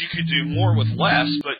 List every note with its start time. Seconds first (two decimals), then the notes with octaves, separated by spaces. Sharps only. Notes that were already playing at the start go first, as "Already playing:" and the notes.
0.13 E3
0.34 D4
0.53 A2
0.73 A3
0.92 E3
1.11 D4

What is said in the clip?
you could do more with less, but